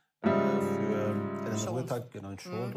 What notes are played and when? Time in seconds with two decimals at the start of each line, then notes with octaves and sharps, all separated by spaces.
0.24 G#2 C#3 F3 G3 E5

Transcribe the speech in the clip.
äh, für einen schont. Ruhetag genau, schont mhm.